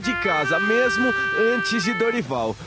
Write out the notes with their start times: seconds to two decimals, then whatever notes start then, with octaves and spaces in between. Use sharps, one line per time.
0.04 F4
0.24 A4
0.44 G4
1.83 A4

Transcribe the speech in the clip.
de casa, mesmo antes de Dorival.